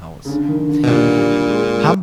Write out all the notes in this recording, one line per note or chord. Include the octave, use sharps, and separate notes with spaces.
C#3
D3
D#3
D3
B2
A#2 G3
G3
G#3
G#3